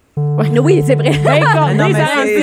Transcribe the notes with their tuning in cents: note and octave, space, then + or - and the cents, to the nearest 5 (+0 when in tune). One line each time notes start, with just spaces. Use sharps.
D3 +0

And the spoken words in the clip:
Oui, c'est vrai. Ben, cordé, ça c'est- plus.